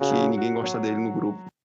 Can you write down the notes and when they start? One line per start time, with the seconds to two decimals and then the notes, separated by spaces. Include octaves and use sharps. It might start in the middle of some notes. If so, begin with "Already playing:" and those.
Already playing: C#3 F#4
0.11 F#3
0.38 F#4
0.64 F#3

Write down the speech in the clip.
que ninguém gosta dele no grupo.